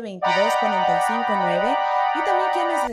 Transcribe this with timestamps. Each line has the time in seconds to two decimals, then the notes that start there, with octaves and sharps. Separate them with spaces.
0.21 D5 D#5 F#5 G5 A#5 B5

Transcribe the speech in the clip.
22 45 9 y también quienes se